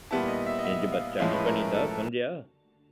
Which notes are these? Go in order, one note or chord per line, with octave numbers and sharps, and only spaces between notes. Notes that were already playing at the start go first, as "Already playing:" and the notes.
A#2 G3 B3 E4 A5
D#5
E5
D#5
E5
F5
A2 F3 G#3 C#4 E4 F5
B4
A#4
B4
A4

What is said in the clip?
ਇੰਜ ਬੱਚਾ ਨਹੀਂ ਬਣੀਦਾ, ਸਮਝਿਆ?